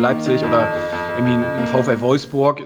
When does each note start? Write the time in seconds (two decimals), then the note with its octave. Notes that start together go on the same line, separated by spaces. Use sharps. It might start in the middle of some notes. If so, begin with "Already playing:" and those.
Already playing: A#3
0.09 D#3
0.26 D#3
0.43 F2
0.59 F2
0.75 F2
0.92 F2
1.09 F2
1.25 F2
1.42 F2
1.58 A#3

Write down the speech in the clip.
Leipzig oder irgendwie ein VfL Wolfsburg,